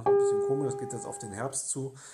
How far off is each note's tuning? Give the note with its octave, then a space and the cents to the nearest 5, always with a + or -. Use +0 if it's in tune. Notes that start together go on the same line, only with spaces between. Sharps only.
G4 +40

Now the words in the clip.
Ein bisschen komisch, das geht jetzt auf den Herbst zu.